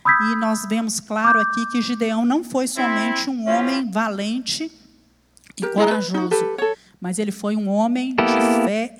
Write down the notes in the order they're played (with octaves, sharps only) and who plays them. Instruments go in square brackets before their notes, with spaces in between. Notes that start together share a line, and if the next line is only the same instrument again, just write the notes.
[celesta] B5 D#6 E6 G6 G#6 B6
D6 G6
[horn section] C4 E4
F3 B3 C#4 E4 F4 G4
[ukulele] G4 A#4
E4 G#4 D#5 A#5
B4
D#4 F#4
G4 A4 B4
A4 C#5
[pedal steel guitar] A#3 B3 E4 G4 A4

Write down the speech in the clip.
E nós vemos claro aqui que Gideão não foi somente um homem valente e corajoso, mas ele foi um homem de fé